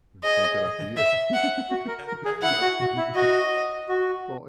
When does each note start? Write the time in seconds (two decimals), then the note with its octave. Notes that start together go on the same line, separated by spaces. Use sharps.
0.24 G#4 D#5
0.97 E5
1.34 F#5
1.70 F#4
1.88 A#4
2.07 A#4
2.25 G#4
2.42 E4 F#5
2.61 F#4
2.80 F#4
2.97 E4
3.16 F#4 D#5
3.89 F#4